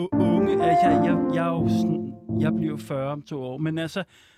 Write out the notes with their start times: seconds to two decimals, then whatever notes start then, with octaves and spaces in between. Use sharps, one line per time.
0.12 A2 F3 D4
0.36 G4
0.60 F4
0.84 A2 F3 D4
1.09 C4
1.56 A2 F3
2.29 A2 F3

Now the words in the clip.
unge. Altså, jeg, jeg, jeg, er jo sådan, jeg bliver 40 om to år, men altså,